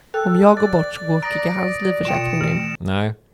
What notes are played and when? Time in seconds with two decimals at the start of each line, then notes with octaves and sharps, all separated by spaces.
0.14 A4 G5 F#6
0.57 D5 A6
1.23 A#5 D#6 A#6 D7
2.05 B2 F4 G5 C#7 D7 E7
2.41 E3 A3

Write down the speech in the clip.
om jag går bort så går, kickar hans livförsäkring in? Nej,